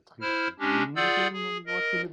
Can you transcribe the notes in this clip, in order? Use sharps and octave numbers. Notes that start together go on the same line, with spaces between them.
E4 C5 F6
G#3 C#4 D4 G4
F4 G#4 D5 F#5 E6 G6
G#4
A#4 D#5